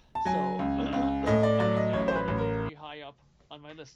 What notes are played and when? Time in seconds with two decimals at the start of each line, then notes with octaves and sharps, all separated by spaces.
0.15 A5
0.25 F#3 G#5
0.59 C#2
0.93 C#2
1.26 A2 D#5
1.43 D5
1.60 F#3 D5
1.77 D#5
1.93 A1 C#5
2.08 C5
2.16 B4
2.28 A1
2.38 A#4